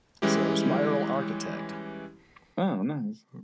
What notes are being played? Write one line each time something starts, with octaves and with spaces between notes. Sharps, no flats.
E3 G3 G#3 C#4 E4 G4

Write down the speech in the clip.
So, Spiral Architect. oh, nice.